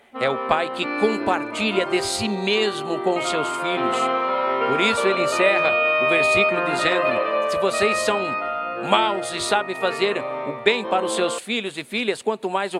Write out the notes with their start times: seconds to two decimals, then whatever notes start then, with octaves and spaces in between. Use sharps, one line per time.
0.13 A#3 C4
0.30 G3
0.48 A#2
0.65 A#2
0.81 A#3 D4
0.99 G3
1.16 A2
1.34 A2 D4
1.50 A#3 D#4
1.68 G3 F4
1.84 C3 G4
2.02 C3
2.19 A#3
2.36 G3
2.54 A#2 G4
2.72 A#2
2.88 D#3
3.05 C3
3.16 D#4
3.23 F2 F4
3.40 F2
3.58 F3 F4
3.75 C3 C4
3.91 A#3 C4
4.09 F2
4.27 G3
4.43 C3
4.61 A#3 A#4
4.78 F2
4.95 F3 D5
5.12 C3 D5
5.30 F2 D#5
5.47 F2
5.64 A#3
5.82 D#3
5.99 C3
6.16 C3
6.32 A#3
6.50 F3
6.68 G2 F5
6.79 D#5
6.84 G2
6.90 C5
7.02 A2 D#5
7.09 D5
7.16 C5
7.19 A3 D5
7.37 A3
7.54 A2
7.61 D5
7.70 A#3 D#5
7.88 F3
8.05 G2
8.22 G2
8.39 A#3 F5
8.57 F3
8.74 A#2
8.83 F5
8.91 A#2 D#5
9.01 F5
9.08 A#3 D#5
9.26 G3
9.43 C3
9.61 C3
9.78 A#3
9.90 A4
9.95 D#3 A#4
10.05 C5
10.12 C3 D5
10.30 C3
10.46 A#3
10.64 G3
10.81 A2 C5
10.98 A2
11.15 A#3